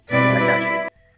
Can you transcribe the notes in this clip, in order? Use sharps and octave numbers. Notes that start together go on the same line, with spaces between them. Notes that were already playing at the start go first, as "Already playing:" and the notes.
B2 G3 C4 E4 B4 D5
E4